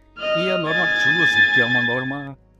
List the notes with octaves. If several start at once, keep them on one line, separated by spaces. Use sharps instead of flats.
D#5 F6
G#5 A6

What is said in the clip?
e a norma JUSE, que é uma norma